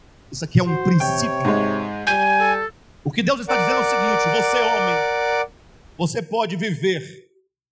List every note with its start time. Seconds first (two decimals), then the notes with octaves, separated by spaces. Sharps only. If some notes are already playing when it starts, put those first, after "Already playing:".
0.66 F#4 C5
1.00 C3 C#5 G5
1.45 G#2 G#3
2.07 G3 G#5 G6 D#7
2.40 A4
3.49 A#4 D5 F#5 D6